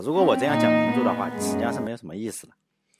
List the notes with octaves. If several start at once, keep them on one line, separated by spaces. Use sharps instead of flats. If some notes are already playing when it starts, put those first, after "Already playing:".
C4 C#4
A#2 D#4
B3
F#2 G#3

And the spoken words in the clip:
如果我这样讲名著的话，实际上是没有什么意思了。